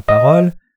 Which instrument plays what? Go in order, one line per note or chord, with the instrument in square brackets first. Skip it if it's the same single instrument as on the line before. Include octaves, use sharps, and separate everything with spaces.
[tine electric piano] D#5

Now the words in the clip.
parole,